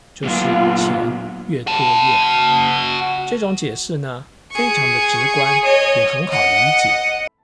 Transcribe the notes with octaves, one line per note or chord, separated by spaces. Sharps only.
A#2 F#3 B3 F4
F#4 A5
G#4 C#6
C#5 D#5
D#5 F#5